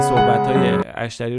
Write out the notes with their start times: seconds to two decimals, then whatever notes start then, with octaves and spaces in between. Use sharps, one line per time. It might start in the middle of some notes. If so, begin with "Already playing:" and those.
Already playing: C#3 B3 F#5
0.17 G#3 F#5
0.55 F#2